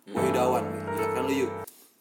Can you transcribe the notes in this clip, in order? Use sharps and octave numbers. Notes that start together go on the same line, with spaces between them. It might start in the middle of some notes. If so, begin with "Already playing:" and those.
G2 E3 A3 A4
A#4
A4